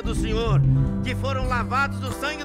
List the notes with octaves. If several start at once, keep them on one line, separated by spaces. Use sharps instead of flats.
D#3
E3
D#3
C#3
C3
G2
G2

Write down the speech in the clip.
do Senhor, que foram lavados do sangue